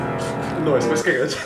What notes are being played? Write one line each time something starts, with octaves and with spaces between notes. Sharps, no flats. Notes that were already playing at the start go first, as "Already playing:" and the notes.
Already playing: E1 D#2 C#3 F3 E5
A#2 G3 A#3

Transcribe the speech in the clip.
Ein neues Messgerät.